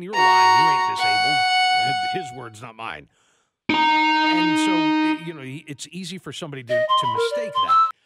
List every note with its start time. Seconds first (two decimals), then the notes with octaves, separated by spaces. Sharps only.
0.14 F#4 A#5
0.98 F#5
3.70 D#4 A#5
6.69 D#5
6.89 C6
7.03 B5
7.16 A#4
7.31 D5
7.54 C6
7.68 E6